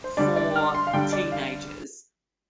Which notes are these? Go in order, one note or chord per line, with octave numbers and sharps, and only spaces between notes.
C5
D3 G3 D4 D5
D5
F6
C6
F5
D3 G3 D4 G5
D5
F5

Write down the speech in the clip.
for teenagers